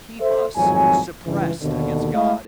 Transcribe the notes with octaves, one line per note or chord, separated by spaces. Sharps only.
A4 C5 E5
G#1 F2 A2 F#3 G#5
C#2 G2 E3
D#2 B2 D3
G#3 A3 E4 A4 D#5 F5